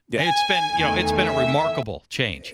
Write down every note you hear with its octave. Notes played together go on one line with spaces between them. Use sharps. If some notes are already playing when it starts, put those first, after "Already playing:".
G#5
E2 D#3 A3
E5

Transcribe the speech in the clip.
Yeah. It's been, you know, it's been a remarkable change.